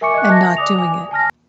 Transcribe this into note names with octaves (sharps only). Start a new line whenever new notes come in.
A#4 E5 G#5 C#6 D6 C#7
D#5 E5 G#5 F#6
A5 A#6
D5 D6 D#6 F7
G#5
G#5 A5 F6 A#6